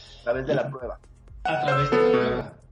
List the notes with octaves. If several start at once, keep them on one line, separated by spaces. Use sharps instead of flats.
F#5
C5 E6
B3 A4
B2